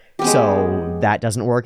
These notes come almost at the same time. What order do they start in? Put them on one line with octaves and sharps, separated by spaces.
G4 B3 C#4 G#3